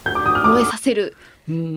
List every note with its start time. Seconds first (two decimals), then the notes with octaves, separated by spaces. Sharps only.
0.06 D2 G6
0.15 D6
0.26 D2 D#6
0.35 F6
0.44 D2 D6